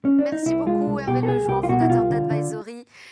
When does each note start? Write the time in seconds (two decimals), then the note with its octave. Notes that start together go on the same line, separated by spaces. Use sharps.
0.05 C#4
0.19 D4
0.32 D#4
0.46 C2 E4
0.66 G#3 F4
0.87 C2
1.07 B2 G4
1.23 A4
1.28 C2 G#4
1.48 C2 G4
1.63 F4
1.69 B2 F#4
1.81 E4
1.89 C2 F4
2.10 D3
2.31 D3